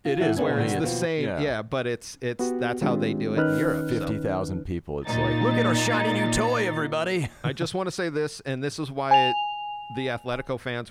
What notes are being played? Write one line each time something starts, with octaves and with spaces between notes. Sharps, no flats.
F4
E3 A4 E5 F#5
G2 B3 D4 G#5
B2 D3 D#3 F3 G3 A3
D#2 B2 F3
B3 F#4 G4
D#3 G#3 C4 D4 F4 G4
D#3 C#4 D#4 B4 F6 F#6
A#2 D#4 A6
G#5 F7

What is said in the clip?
It is, where only it's the same yeah. yeah. but it's it's that's how they do it in europe so. fifty thousand people, it's like, look at our shiny new toy, everybody. I just want to say this, and this is why it, the Atletico fans